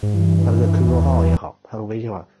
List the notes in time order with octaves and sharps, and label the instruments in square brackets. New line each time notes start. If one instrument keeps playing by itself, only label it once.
[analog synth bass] G#2
[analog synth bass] G2 [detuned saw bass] E3
[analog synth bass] E2